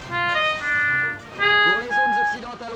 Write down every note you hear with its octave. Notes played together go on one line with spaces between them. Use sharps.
F4
D#5
D4
G#4
G#5